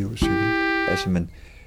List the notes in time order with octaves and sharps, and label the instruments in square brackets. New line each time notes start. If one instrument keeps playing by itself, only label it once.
[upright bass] E4 [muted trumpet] G4